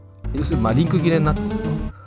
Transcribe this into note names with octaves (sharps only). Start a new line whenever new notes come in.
G#1
D2
F#3
B2
D#3
D3
G3
F1
G#3
A3
D#3
D1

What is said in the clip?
要するにまリンク切れになってると。